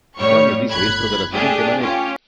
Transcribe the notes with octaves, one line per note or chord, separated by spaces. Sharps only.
A2 G3 C#5 C#6
G1 B5 F#6 G#6
A3 D4 G4 G#4
C#4 F4 G4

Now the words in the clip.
Juan nos dice esto de la siguiente manera.